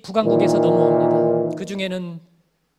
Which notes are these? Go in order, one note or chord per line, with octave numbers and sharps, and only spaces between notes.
A#2 D#3 E3 D#4